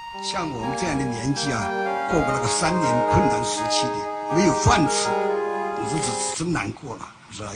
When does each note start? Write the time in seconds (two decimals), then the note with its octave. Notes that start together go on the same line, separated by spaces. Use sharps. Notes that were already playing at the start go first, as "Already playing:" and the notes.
Already playing: A#5
0.13 G3
0.38 G3
0.62 A#3 G#5
0.86 G3
1.11 G3
1.35 A#3 G5
1.60 G3 G5
1.85 C#4 F5
2.09 G#3 F5
2.28 D#5
2.35 D#4
2.46 C#5
2.59 D#4
2.65 C5
2.82 G#3 A#4
3.07 D#4 G#4
3.32 D#4
3.56 D#4 G#4
3.81 D#4
4.05 D#4
4.29 G#3 G4
4.49 G4
4.55 G#3
4.66 G#4
4.79 G#3
4.85 A#4
5.03 G3 G#4
5.28 F4
5.52 G3
5.78 G3
6.01 C4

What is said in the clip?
像我们这样的年纪啊，过过那个三年困难时期的，没有饭吃，日子是真难过了，是吧？